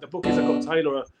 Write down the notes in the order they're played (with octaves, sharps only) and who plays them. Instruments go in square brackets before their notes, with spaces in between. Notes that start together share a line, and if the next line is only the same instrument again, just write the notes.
[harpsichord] B2 D3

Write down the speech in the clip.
The bookies have got Taylor